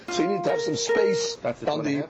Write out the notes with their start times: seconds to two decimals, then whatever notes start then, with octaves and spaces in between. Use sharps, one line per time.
0.08 F4
0.49 A#4
0.89 A#4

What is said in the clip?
So you need to have some space That's on the